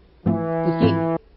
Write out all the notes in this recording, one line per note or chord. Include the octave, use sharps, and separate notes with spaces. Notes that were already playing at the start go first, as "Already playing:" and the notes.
G#2 E3 F3 A3 C4 F4
G#2 F3 A3 C4 F4